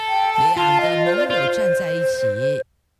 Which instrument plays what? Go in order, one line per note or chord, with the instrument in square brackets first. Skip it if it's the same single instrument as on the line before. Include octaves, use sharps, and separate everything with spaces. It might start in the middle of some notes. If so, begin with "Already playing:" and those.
Already playing: [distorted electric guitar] A4
[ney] G5
A5
[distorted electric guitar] F4 [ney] A5
[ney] D#5
C5
D5
[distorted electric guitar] F4 [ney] C5